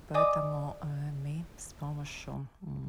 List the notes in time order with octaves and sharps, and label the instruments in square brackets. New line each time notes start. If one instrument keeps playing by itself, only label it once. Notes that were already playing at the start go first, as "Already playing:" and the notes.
[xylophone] D5 D#5 G#5 D6 D#6